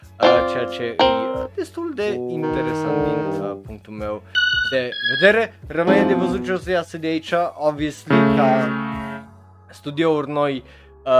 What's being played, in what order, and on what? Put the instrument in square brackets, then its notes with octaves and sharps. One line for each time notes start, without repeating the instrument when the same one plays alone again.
[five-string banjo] C4 F4 D5
C4 A#4
[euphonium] B2
[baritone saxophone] D#3
[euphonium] D3
G2
[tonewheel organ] F#6
G#6
[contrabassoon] G#2 [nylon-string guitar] F3 C4 E4
[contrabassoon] B2
[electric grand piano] C#3 A3